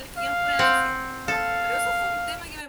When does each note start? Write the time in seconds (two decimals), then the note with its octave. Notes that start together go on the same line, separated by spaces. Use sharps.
0.17 F5
0.59 C4 F#5
1.28 A4 F5